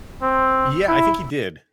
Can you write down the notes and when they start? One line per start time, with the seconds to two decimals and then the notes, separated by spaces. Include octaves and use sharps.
0.22 C4
0.88 E4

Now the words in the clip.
Yeah, I think he did.